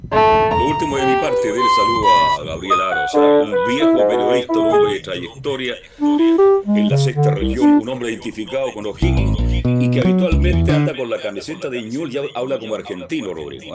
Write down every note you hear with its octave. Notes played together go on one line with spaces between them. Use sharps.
A3
A#5
G4
B4
C6
B5
D#6
F#5
D3
B4
E4
G#2
B2
E4
G#4
D4
E4
G4
G#3
C#3
D3
C2
D4
C2
G#1
A#1
B2
F#3
C#2
E2
D3